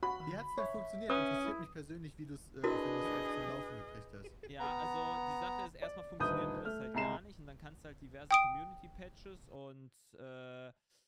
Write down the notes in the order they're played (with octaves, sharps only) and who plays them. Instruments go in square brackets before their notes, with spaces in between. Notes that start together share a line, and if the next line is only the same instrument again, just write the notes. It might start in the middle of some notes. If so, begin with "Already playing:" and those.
[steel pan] F#4 [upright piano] B5
[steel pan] C#5 [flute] E5
[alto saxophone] C#4 [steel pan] B4 [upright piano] D#6
[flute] E4
[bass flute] D4 [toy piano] E4 F#4 A#4 [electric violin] G#4 D#5 [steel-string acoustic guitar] B4
[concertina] B3 A#5
[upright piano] D5
D#1 D2 D#4 B4 D#6 G6
A3 F6
C2 G#3 A#5 C7 E7
[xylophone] G5 D#6 D7